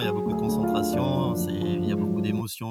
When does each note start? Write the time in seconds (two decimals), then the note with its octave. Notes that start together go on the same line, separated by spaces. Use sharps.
0.02 F#3 G#4
0.25 D2
0.32 G#4
0.48 D2
0.63 F4
0.70 D3
0.93 F#2 D4
1.16 F3
1.39 F#2
1.61 F3
1.84 G#2
2.07 F#3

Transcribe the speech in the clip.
il y a beaucoup de concentration, il y a beaucoup d'émotions